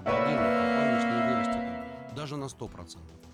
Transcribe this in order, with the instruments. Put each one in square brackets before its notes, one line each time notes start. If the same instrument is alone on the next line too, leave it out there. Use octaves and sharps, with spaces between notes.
[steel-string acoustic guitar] C3 D5 A5 [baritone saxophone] A#3 [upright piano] B4 C#5 F#5 [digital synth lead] E5